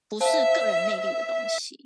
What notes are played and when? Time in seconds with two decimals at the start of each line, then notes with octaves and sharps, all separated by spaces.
0.20 C5 E5 F5 A5
1.02 E5